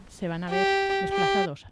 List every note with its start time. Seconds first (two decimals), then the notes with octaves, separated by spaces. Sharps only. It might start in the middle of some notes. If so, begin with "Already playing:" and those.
0.50 G4
1.13 G4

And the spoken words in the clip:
se van a ver desplazados